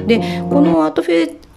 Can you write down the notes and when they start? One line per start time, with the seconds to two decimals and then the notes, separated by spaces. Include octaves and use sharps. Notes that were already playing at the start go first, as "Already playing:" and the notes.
Already playing: F#2 D#3
0.16 F3
0.51 F3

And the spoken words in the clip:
で、このアートフェ、